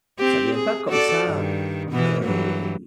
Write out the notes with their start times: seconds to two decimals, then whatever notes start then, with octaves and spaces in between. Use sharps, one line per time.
0.18 C4 G4
0.55 G#4
0.88 F#4 A4 D5
1.27 G2 D#3
1.90 B2 E3 B3
2.23 G2 E3 F#3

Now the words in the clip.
ça vient pas comme ça euh,